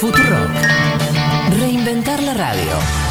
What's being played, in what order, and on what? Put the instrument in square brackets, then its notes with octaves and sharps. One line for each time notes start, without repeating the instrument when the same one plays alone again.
[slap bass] D2 D#3 A#3 [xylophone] E6 A6 D7
[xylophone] G#6 A#6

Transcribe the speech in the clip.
Futurock. Reinventar la radio.